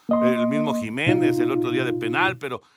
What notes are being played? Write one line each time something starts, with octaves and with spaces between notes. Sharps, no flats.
A#3 D#5 C6
B2 D#4 F4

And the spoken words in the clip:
el mismo Jiménez el otro día de penal, pero